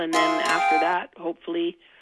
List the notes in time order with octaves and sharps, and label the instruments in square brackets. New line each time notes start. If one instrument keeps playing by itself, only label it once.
[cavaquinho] F4 G#4 E5 [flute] C6
[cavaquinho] G#4 F5
[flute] G5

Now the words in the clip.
And then after that, hopefully,